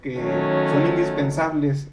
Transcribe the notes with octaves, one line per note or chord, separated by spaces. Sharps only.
D#3 F#3 A3 C#4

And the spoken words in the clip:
que son indispensables